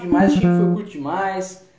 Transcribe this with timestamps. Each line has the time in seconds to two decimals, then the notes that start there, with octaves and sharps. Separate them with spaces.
0.12 D4
0.20 G3
0.27 D4
0.35 F#3
0.43 F3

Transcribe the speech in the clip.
demais, achei que foi curto demais.